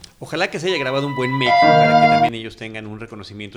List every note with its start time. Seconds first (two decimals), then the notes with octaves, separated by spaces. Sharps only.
0.69 B5
1.46 F5
1.62 D#3 A#3